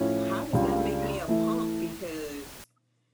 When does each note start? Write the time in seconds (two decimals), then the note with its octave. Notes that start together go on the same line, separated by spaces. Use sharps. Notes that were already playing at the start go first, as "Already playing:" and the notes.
Already playing: A2 F3 C#4 E4
0.53 C#2 C#3 G3 D4
1.28 E3 A3 E4